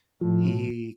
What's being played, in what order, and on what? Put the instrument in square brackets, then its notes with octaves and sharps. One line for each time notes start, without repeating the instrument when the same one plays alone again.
[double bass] A2 [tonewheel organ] F3